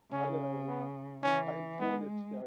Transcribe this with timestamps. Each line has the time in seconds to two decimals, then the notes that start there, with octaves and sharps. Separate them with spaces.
0.12 C#3 C#4
0.67 B3
1.23 E3 C#4
1.79 G#3 B3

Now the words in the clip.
alle kein Polit, der